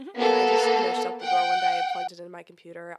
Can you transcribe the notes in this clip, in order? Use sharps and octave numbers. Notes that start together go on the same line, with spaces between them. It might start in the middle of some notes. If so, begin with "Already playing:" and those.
A#3 B3 A4
F#5 G5